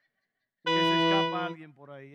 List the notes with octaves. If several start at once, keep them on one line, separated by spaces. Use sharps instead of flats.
E3 B4